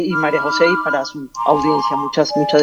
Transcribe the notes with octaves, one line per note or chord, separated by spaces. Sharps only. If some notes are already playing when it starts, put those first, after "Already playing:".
D#4 B5 D6 F6
G#5 A#5 C6 D6
D5 G#5